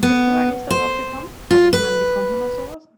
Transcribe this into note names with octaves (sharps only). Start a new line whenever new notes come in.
B3
C5
F4
B4